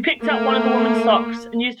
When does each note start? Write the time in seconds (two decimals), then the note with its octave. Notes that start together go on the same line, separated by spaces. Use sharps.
0.23 A3 A#3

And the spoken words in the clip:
picked up one of the woman's socks and used